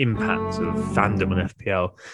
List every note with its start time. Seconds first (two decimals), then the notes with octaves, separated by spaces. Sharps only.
0.13 F#1 F#2 A3
0.93 G3